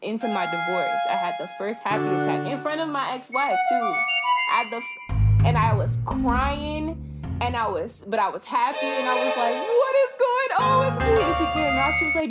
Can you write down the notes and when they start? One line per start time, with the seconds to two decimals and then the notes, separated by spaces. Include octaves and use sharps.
0.20 F5 G#5
1.91 D3 D4 F#4 F#5
3.33 C#7
3.50 F#5
3.66 F5
3.81 D6
3.92 C#7
4.08 F7
4.24 B5
4.37 C7
4.52 D7
5.09 G#1
5.39 D#2
5.62 A#1
6.11 C4
6.28 D2
7.23 F2
8.71 A4 C5 C#5 D#5 G5 A5
10.59 G#1 A#3 G#5 D#6
11.00 D2 C3 C4 C5
11.16 C#5 D5 F5
11.55 D2 D#6 C7
11.75 C#7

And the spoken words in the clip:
into my divorce. I had the first happy attack in front of my ex-wife too. I had the and I was crying and I was but I was happy and I was like, "What is going on with me?" And she came out. She was like,